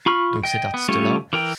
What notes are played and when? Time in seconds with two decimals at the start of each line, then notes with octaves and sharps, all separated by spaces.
0.06 F4 B5 C#6 F6
0.43 D#5 G5
0.74 B3
0.88 G3 A3 C#4 F4 C#5
1.33 E3 A#4 G5